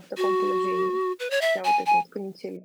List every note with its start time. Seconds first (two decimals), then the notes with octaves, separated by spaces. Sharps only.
0.17 F#4
1.20 B4
1.30 C#5
1.41 E5
1.65 G#5
1.86 G#5